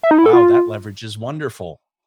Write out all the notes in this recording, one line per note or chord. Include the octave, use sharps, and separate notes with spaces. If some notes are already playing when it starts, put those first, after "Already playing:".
E5
D#4
E4
A4
F4